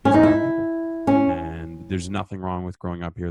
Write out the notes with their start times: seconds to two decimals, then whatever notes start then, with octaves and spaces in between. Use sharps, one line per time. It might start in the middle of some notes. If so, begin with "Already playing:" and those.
0.05 C#4
0.14 D#4
0.23 E4
1.07 C#4